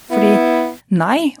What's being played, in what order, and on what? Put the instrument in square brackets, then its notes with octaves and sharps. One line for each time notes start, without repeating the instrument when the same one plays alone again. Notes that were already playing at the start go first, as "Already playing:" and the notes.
[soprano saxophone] B3 [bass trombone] E4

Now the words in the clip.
Fordi nei.